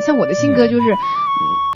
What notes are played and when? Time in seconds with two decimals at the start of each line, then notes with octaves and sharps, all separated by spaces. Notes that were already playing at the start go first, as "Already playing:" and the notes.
Already playing: D5
0.79 B5
0.91 B5
1.03 C#6
1.15 D6
1.27 C#6